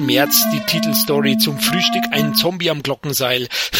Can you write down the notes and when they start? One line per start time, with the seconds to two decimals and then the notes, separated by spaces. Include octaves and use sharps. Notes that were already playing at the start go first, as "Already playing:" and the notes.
Already playing: D4
0.26 A#3
0.42 A3
0.58 G#3
0.73 A3
1.68 A#3
1.84 A#3
2.15 A3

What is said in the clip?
März, die Titelstory zum Frühstück ein Zombie am Glockenseil.